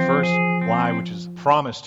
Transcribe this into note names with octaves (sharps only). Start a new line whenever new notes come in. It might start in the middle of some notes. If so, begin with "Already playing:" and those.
Already playing: F3 C4
G#4
C4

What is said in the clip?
first lie which is promised